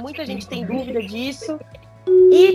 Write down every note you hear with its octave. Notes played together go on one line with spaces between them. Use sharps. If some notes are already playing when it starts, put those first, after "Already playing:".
F#4